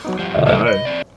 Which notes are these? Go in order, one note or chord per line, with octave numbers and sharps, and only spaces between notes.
F#3 B3 D#4
G2 F3 G3 F5 F#5
E3 G#3 A3 A4
D#5 B5
F2 C4 D5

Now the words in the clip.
No.